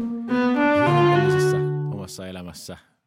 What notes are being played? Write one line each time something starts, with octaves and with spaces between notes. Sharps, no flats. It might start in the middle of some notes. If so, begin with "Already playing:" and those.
Already playing: A#3
B3
D4
D3 F4
F#4